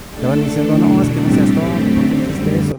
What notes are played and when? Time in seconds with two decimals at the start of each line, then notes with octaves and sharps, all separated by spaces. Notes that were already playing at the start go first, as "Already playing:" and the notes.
0.13 D3 A3 D4 A4
0.47 E3 A3 D4
0.83 E2 B2 F#3 A3 D4
1.18 A2 G3 C4 G4
1.53 F#2 F#3 A3 C4 G4
1.89 D3 A3 C4
2.25 F#2 D3 G3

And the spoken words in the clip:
te van diciendo, no, es que no seas tonto, ¿por qué dijiste eso?